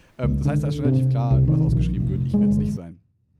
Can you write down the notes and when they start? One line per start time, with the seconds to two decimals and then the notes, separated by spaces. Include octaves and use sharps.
0.23 C#2
0.45 D3
0.85 C3
1.31 C2
1.48 D#3
1.67 A#1
2.00 F1
2.34 G#3
2.50 G1